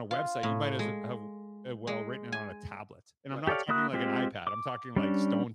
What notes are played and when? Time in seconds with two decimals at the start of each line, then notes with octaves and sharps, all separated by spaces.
0.11 F4
0.43 A2
0.79 G#3
1.87 G#3
2.32 G#5
3.47 G4 A4 C#5 D5 F5
3.68 A#3 E4 F#4 D#6 F#6
3.93 G#3 C4 F4 G4
4.47 D6
4.96 G3 C#4 D4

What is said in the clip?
a website, you might as have Uh, well written on a tablet. And I'm not talking like an iPad. I'm talking like stone